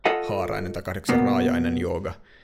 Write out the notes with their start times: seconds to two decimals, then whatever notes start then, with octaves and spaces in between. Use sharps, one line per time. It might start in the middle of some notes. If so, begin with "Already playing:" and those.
0.05 F4 A4 D#5 F#5
1.09 B2 A#3 B3